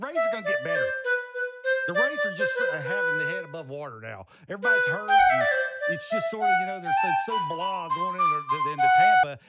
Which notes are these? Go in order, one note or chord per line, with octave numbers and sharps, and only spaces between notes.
E5
D5
D5
C5
B4
B4
C5
D5
D5
C5
B4
C5
B4
B4
G5
F#5
E5
D5
C5
D5
E5
F#5
G5
A5
G5
B5
B5
C6
D6
C6
F#5